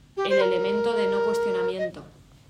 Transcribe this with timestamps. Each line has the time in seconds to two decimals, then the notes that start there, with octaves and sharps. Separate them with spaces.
0.16 G4
0.29 C5
0.41 A#4
1.77 D#5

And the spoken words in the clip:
el elemento de no cuestionamiento